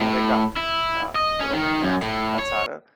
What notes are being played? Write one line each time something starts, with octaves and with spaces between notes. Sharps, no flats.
A2
E4
D#5
C#4
D#3
F#2
A2
C#5